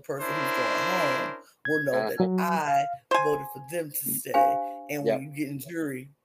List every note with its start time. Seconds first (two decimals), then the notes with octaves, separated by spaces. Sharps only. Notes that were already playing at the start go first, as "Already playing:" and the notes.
0.20 C#4 D4 E4 A#4 C5
1.65 G#6
2.20 F#3
2.68 F5
3.11 C5 G#5
4.34 D4 G4 C5 F5 G#5